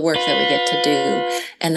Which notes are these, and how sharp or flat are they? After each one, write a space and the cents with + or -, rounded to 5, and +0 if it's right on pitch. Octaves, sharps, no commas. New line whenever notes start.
F4 +25 B4 +0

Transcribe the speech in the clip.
work that we get to do and